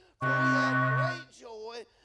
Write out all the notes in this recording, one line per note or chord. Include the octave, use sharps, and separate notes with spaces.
C3 D#5 C#6 F#6